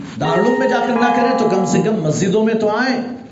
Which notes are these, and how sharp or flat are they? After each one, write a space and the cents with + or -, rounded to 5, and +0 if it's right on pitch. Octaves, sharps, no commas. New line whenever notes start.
G#4 +0 A#5 +0
A#3 +0 G#5 +0 B5 +35